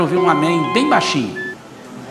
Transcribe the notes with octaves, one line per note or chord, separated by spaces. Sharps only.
F#3 C6
G#5
A6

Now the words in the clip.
ouvir um amém bem baixinho.